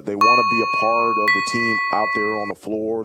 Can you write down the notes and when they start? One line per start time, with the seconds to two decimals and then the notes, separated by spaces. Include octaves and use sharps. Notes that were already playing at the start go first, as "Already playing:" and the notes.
0.21 C#6
1.28 B6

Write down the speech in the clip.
They want to be a part of the team out there on the floor.